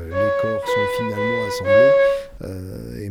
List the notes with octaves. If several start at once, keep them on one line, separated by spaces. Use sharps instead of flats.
C#5
B4
B4
C#5